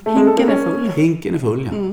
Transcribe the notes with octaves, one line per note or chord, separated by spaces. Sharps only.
A3
G#3
A4
A#3
C#4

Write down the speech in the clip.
Hinken är full. Hinken är full ja.